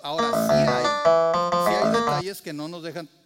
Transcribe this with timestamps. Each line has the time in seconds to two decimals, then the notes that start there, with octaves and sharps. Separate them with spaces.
0.19 A#3
0.33 A1
0.49 D2
0.68 B2
0.85 D4
1.05 E3
1.34 F3
1.52 F3
1.66 G#2
1.82 A1
1.94 A#3
2.07 D3